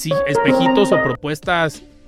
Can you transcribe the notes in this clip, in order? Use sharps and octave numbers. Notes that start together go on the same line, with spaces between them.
C#5
A#4
C4
A#5
D#5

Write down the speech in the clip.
espejitos o propuestas